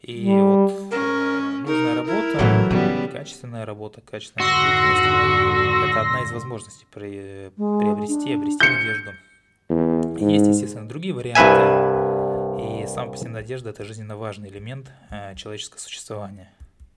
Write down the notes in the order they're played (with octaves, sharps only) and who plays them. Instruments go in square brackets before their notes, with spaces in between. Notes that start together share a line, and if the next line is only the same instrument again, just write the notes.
[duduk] G3
[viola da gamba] C#4 [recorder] A#4
[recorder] D#4 [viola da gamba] A#4
[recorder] E4 [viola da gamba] A#4
[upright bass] A2 C#3 [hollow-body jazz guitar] E3 F#3 A3
[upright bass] C#3 [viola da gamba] G3 B3
[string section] F2 G#2 D3 [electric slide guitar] F#4 [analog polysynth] C6 A#6 [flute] E6
[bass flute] G#3
D4
[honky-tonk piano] G6 C#7
[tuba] E2
G#2
[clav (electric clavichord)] C2 G2 B4 E5 G#5